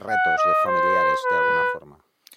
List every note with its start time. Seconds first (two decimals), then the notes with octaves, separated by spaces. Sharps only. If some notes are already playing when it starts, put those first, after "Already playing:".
0.10 F#5
0.38 D#5
0.67 C5
1.23 B4